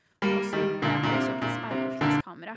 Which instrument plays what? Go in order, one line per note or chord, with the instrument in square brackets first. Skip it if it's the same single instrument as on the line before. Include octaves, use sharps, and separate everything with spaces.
[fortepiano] G3 A#3
D#3 G3
A#2 D3
A#2
C3
A#2
C3
A#2 D3